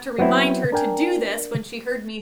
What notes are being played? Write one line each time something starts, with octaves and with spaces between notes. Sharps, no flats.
F#3 B3 C4 E4
D4 A#4 G5 G#5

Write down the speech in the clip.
to remind her to do this when she heard me